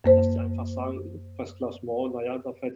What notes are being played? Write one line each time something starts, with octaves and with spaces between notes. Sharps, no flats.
F#2 A#3 C5